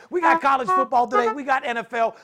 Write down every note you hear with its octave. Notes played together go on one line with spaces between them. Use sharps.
E4
F#4
G#4
A4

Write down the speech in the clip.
We got college football today. We got NFL.